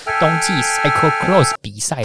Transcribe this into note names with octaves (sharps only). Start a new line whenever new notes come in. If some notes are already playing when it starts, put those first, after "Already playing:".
A4 E5 G5 G#5 F6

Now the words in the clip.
冬季 Cyclocross 比赛。